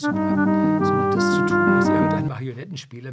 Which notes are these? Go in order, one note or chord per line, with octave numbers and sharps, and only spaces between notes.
D4
G2 D#4
G3
D4
G2 D#4
D#3
G2 G4
G3
G2 F4
D#3
G2 F4
G3
G2 D#4
D#3